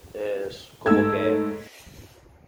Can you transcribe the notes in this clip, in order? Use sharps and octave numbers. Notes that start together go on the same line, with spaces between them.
G#2 A3 A4 E6 G#6